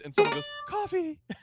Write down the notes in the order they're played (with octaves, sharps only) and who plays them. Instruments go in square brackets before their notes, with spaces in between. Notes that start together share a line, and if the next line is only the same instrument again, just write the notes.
[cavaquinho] G#4
A#4
D5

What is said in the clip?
and someone goes, "Coffee,"